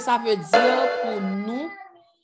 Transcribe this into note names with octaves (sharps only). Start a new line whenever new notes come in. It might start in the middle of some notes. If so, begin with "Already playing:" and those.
B4 D5 F5